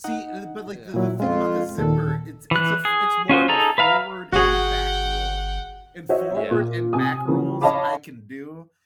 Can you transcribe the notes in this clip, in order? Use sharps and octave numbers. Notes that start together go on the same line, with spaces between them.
D#4 D#5 F#5
A#2 F#3 E4
F2 G#3 C4 F4
D#2 A#2 D#3 A4
E3 F#6
G#4
C#4 F4 F#4 C5
D#4 G#4 A4 A#5
B4 E5 F5 A#5
G1 F#4 G#4 F#5 G5
F#4 C5 C#5 D#5 E5
E5
A#2
C3 G#5 D#6
C#3 E3 F3 A#3
C#5 D#5 F5 A5 B5 D6